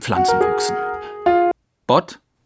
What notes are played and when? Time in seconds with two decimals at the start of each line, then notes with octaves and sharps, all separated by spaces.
0.16 F#4
0.28 A#4
0.41 G#4
1.26 F4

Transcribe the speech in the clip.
Pflanzen wuchsen. Bott,